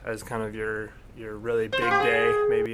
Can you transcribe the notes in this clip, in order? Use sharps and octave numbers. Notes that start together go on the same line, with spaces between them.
C5
F4
G4
G#4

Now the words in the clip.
as kind of your your really big day, maybe